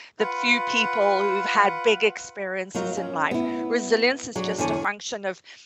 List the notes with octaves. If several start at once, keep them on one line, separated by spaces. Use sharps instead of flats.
F4 B4 F#5
F#3 D#4 F4 A#4
C#4
B3 E4
F#3 D4 G#4
E2 D3 D4 C#5 G#5